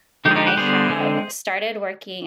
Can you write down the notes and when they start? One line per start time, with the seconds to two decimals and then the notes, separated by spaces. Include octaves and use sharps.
0.25 D3 F3 G#3 D#4 G4
0.36 D#4 G4
0.46 G4 B4
0.57 D3 G3 B3 G#4 C5
0.89 D3 G#3 C4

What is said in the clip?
I have started working.